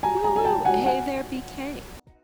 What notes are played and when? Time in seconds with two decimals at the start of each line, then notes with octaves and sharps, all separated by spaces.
0.03 G#5 A#5
0.24 G#5 A#5
0.36 G#5
0.45 G5 A5
0.65 F#5 G#5
0.86 F#5 G#5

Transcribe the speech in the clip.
Woo woo. Hey there, BK.